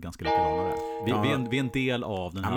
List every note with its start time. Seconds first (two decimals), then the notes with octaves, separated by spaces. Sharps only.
0.25 E4 A#4 D#5 G#5 A#5